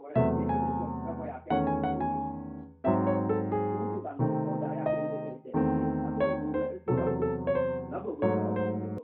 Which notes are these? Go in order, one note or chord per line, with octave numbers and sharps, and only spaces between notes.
E2 C3 F#3 A3 E5
G#5
E2 D#3 A3 C#4 F#5
G#5
F#5
G#5
G#2 F#3 C4 E5
C#5
A4
G#4
C3 D#3 A3 C4
D#5
E2 D#3 A3 C4
C#5
C5
E2 C3 F#3 A4
C5
A4
A4
C#5
C5
G#2 F#3 A3 C#5
C5